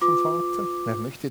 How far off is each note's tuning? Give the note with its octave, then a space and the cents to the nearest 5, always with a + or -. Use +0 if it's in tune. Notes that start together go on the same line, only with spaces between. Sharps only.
F4 +10 B4 +35 D6 +0